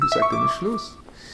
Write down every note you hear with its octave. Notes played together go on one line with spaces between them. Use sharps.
E6
E5
C#6
D6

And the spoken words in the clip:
gesagt, dann ist Schluss.